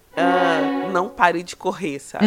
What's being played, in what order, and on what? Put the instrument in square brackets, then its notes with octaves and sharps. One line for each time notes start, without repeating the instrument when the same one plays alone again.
[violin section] C#4 F#4 B4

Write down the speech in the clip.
uh, não pare de correr, sabe?